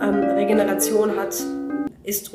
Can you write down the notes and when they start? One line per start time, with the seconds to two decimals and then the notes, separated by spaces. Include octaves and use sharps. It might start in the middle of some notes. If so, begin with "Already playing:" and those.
Already playing: C#4
0.13 F5
0.22 F4 D5
0.52 D4 B4
0.81 A4
1.10 F4
1.39 C#4
1.70 D4